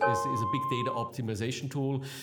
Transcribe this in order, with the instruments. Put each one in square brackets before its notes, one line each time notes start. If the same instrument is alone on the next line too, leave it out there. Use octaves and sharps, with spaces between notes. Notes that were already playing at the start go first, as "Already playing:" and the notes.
[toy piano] A#4 C#5 G#5 [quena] C6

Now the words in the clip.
is a big data optimization tool